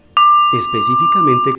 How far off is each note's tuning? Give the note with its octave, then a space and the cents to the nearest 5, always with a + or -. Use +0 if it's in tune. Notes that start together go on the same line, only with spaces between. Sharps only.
D6 +20